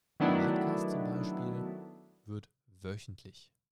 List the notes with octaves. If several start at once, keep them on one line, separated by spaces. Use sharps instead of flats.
D#3 F#3 A3 B3 D4 E4